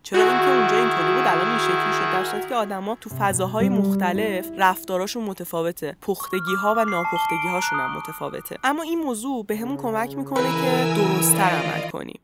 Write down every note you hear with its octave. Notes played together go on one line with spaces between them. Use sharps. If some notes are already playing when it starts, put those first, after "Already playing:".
D#3 E4 F#4 G#4
C3
B2
G3
E4
C#6
F6
D6
C#6
D6
C7
A5
G7
D7
A#5
F#6
D#6
C#3
E3 A#4 B4 G#5 E6
D#3 F4 D5 D#5